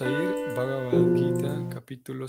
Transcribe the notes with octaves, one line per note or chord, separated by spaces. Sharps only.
D4 B4
B2 F3